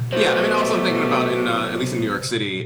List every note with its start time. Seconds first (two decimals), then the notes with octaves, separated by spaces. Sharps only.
0.12 B2 F#3 A3 B3 G4 C5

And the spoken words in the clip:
Yeah, I mean, also I'm thinking about in uh, at least in New York City,